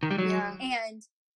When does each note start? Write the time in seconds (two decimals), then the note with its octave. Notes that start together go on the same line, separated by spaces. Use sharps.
0.03 D#3
0.11 G3
0.18 F#3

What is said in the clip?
Yeah. And